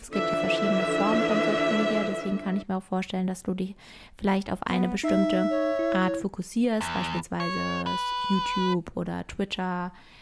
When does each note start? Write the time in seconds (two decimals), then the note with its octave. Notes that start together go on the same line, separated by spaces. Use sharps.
0.13 D3 E3 F3 D4 E5
4.68 B3
5.04 D#4 E5
5.50 C#5
5.79 E4
6.81 E2
7.40 C#5
7.86 B4